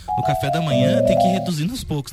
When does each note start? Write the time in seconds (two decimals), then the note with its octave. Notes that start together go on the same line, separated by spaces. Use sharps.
0.08 F#5 G#5
0.23 E5 F#5
0.47 D#5 F5
0.70 A#2 G3 B3 D5 E5
0.82 C5 D5
0.94 C#5 D#5
1.05 D5 E5
1.17 F5 G5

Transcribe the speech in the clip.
no café da manhã, tem que ir reduzindo aos poucos.